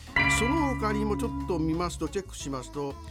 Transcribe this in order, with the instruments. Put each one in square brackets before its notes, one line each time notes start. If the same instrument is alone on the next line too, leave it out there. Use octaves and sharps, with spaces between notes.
[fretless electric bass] C#2 [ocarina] C#4 [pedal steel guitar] F5 B5 D6 [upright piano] B6 D7